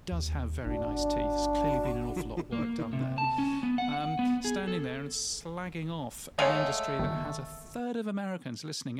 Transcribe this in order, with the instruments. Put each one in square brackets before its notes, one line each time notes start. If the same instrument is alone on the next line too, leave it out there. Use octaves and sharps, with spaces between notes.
[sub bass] D#2
[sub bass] G1 [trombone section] D4 F#4
[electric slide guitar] A#3
C3
A5
C#4
B3
F#5
B3
G#4
A4
[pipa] G#3 A3 F5 [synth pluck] C#5 F#5 G#5
[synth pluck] G1 D#3